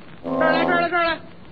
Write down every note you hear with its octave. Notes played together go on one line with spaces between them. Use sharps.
E2 C4